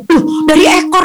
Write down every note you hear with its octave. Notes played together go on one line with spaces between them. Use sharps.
D#4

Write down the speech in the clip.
Loh, dari ekor